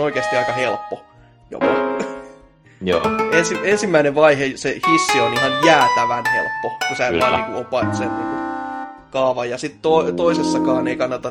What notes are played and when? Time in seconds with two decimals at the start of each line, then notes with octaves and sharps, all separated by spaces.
0.11 D#5 G#5
1.61 C4 C#4 E4 G#4 A#4 C5
2.92 D5
3.04 A3
3.19 A4
3.32 B4
3.55 C5
3.71 G#3
4.83 F#4
5.09 G#4
5.36 D5
5.63 B4
5.81 B5
6.25 A5
6.81 F#5
7.21 A3
7.82 G#2 C4 D4 E4
9.87 F2
10.26 D#4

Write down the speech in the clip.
oikeasti aika helppo jopa. Joo. Ensi, ensimmäinen vaihe, se hissi on ihan jäätävän helppo, kun sä Kyllä. vaan niinku opat sen niinku kaavan. Ja sitten to, toisessakaan ei kannata